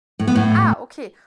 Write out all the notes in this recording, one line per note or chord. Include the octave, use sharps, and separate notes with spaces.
A2
B3
A2